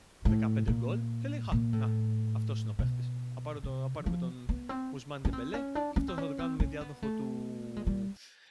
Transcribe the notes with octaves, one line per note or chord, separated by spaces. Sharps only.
A2
A#2
A#2
A2
B2
C3
F#3
F3
B3
C4
C#4
C4
C#4
D4
C#4
C4
C#4
C4
C#4
B3
A3
G#3
G3